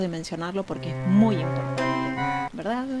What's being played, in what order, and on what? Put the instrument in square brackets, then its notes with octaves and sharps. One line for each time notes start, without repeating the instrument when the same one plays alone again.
[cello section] C3
[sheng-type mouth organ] C5
C#4
[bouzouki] C4 [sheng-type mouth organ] E4 C5 C6
[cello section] C#3 [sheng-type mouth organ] F#5 B5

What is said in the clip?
de mencionarlo porque es muy importante. ¿Verdad,